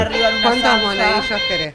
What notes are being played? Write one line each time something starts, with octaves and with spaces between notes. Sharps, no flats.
C5
C5
C5
C5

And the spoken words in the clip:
arriba en una ¿Cuántos monaguillos querés?